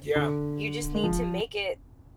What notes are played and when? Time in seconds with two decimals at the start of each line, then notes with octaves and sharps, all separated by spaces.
0.16 D3
0.95 G#3
1.04 F3